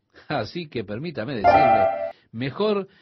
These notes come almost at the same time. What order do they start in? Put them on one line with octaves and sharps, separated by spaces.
F5 D5 G5 E5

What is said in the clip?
Así que permítame decirle, mejor